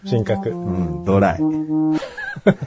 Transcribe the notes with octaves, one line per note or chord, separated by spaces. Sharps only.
G3
G3
F3
D#3
D#3
D#3